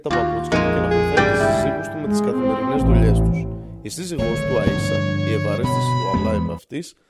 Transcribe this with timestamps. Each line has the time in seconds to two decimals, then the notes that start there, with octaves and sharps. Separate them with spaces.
0.11 D#2 G3 F4 F#4
0.52 A#1 F2 G#3 A#3 D#4 F4
0.90 G#4
1.17 A1 G2 C3 G3 D5 G5
1.40 G#1 C#2 G2 E4
2.06 G#3
2.38 C4
2.84 A1
4.18 D1 G#1 A3 C#5
4.66 G2 D3 F3
5.63 B2 B5
6.14 E2 G#3 B3